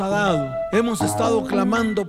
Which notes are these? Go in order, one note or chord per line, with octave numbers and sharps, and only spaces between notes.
E3
E5
D6
G#2
C4
B3
B6